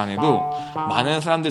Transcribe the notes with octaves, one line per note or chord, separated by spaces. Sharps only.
D3
D#3